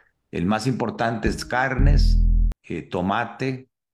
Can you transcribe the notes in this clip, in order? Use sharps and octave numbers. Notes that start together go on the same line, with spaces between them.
D#4
E1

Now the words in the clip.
El más importante es carnes, eh, tomate,